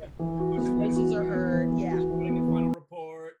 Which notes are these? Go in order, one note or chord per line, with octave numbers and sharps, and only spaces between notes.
E3
F#4
B3
E3
F#4
E3
B3
E3
E3
F#4
E3
B3
E3